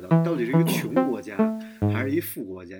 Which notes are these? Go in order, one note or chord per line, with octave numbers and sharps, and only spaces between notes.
E3
E3
C4
A3
G#2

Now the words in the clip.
到底到底是一个穷国家，还是一富国家？